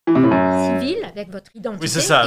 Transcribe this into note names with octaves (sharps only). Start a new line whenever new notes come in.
E3
C3
A2
F#2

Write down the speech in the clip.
euh, civil avec votre identité Oui, c'est ça.